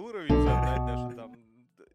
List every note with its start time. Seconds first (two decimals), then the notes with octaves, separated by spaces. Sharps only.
0.29 B1 D3
0.46 B2